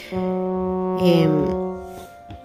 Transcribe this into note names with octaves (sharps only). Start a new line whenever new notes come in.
F#3